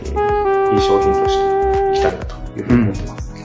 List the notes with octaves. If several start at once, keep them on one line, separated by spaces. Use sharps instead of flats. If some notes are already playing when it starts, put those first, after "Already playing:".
G#4
G4